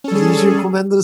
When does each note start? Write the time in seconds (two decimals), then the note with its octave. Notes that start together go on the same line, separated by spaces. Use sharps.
0.04 C#4
0.08 A4
0.12 G3
0.15 G#4